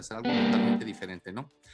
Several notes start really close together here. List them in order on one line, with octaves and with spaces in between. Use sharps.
B3 D4 A#3 G3